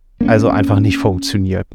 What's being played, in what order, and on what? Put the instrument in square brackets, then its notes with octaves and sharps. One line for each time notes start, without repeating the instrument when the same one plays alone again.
[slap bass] A#3 C4 C#4